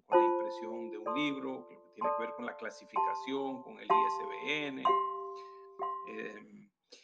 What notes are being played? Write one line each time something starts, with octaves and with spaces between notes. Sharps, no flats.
F4 C5 A5
A4 D5 A5 C6
A4 D5 A5 C6
G4 F5 A5 C6
G4 F5 A5 C6
G4 F5 C6
G4 F5 C6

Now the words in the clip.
con, la impresión de un libro, lo que tiene que ver con la clasificación, con el ISBN. Eh,